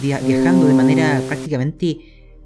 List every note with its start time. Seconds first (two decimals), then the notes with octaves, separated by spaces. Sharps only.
0.21 C3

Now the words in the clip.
via- viajando de manera prácticamente